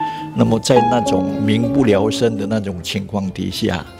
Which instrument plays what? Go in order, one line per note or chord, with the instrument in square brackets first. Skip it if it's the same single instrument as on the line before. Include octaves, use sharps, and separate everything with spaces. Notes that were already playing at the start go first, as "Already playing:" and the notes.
Already playing: [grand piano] D#3 [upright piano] A5
[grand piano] D#3
D#3
[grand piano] G#3 [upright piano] G#5
[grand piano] C#4
C#4
C#4
C#4
C#4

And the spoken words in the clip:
那么在那种民不聊生的那种情况底下。